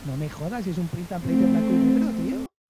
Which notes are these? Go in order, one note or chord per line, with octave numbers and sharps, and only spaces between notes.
A3 C4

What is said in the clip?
No me jodas si es un print and play en blanco y negro, tío.